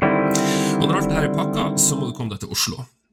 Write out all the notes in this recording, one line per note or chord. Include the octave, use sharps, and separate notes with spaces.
D3 D#3 G3 C4 E4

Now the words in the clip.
Og når alt det her er pakka, så må du komme deg til Oslo.